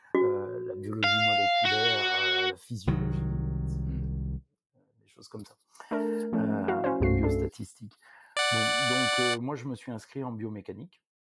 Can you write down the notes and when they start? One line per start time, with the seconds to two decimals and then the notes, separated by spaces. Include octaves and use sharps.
0.15 F#4
1.04 F5
1.65 F#4
2.87 C2 D#3 F#3
5.91 A3 D4 A#4
6.33 F3 A3 C#4
6.68 E4 F#4 F5
6.84 C#4 C5
7.00 C2 G2 A3 F#4 C7
7.23 D4 A4
8.37 D5 F#5